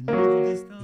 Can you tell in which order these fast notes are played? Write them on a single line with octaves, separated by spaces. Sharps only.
A#3 F#3 F#4